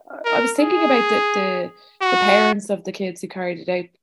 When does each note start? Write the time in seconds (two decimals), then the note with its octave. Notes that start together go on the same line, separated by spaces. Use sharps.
0.25 A#4
0.60 G#4
2.02 F#4